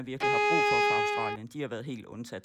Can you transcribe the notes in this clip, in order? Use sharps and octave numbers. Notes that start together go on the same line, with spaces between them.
G#4